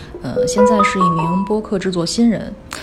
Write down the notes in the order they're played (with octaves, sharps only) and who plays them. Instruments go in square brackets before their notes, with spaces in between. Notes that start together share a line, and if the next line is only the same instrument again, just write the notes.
[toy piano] F4
B4
B4 B5
B4 D#6
F4 C#6
A#5
F4 B5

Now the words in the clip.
呃，现在是一名播客制作新人。